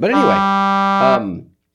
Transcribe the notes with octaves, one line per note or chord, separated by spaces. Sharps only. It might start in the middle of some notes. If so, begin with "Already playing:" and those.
G3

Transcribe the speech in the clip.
But anyway, um,